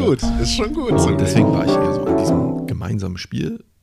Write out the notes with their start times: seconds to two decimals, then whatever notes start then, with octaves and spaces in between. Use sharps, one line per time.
0.23 A#3
0.90 D3 C#4 E4 G4 A#4 C#5
1.35 C#3 E3 A3 C4 C#4 D#4
1.67 G3 D4 G4 C#5
2.06 C#4 E4 F#4 A4
2.27 E3 C4 D4